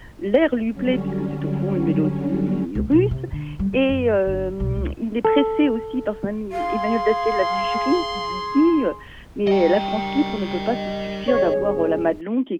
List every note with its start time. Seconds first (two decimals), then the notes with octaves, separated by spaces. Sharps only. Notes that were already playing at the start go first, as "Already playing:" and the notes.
0.70 D3 F#3 G3 C#4
2.75 C#2
2.92 B1
3.11 C3
3.32 D3
3.59 G3
3.73 F#3
3.89 F#2
4.27 G1
4.60 B1
4.76 C#2
5.25 A4
6.52 G#4 F5 C6
9.47 G3 D#5 G5
11.27 G#1 G2 G#4 C#5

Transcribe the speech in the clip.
L'air lui plaît puisque c'est au fond une mélodie russe. Et euh, il est pressé aussi par son ami Emmanuel Dacier de la Vigerie qui lui dit euh, mais la France libre ne peut pas se suffire d'avoir euh, la Madelon qui est